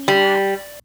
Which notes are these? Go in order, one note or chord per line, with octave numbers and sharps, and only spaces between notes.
G3